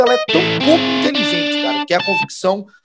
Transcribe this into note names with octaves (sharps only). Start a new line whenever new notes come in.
D#5
E3 A3
C4 G#4
D4
C#2 A5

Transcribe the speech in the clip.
ela é tão pouco inteligente, cara, que é a convicção